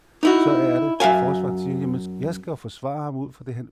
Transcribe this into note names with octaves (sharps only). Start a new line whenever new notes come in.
D#4 E4 F#4
F#2 E5 F5 G#5